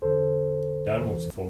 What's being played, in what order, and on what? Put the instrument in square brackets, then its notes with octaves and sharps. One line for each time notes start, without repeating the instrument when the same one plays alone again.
[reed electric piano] E2 D3 A4 C5
E2 C3 E3